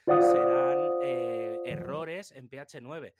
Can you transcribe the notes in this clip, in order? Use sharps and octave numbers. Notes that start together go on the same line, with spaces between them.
F4 C5 D5 F5 F#5 D#6